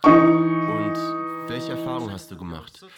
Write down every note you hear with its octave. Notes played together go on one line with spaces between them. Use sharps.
E3 D#4 C#6